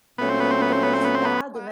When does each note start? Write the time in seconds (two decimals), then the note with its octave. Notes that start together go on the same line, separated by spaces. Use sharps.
0.18 A#2 F#3 A3 B3 C#4
0.29 C4
0.40 B3
0.51 C4
0.62 B3
0.72 C4
0.83 B3
0.94 C4
1.04 B3
1.15 C4
1.25 B3